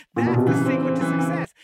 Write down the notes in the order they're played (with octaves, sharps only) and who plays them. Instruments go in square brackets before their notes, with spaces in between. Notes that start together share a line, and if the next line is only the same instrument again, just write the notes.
[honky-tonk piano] A#2
B2
C3
[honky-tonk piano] C#3 [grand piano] E3
[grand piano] C4
C4
E3
E3